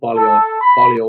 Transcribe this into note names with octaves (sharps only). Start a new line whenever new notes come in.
A4
B5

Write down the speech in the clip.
paljon, paljon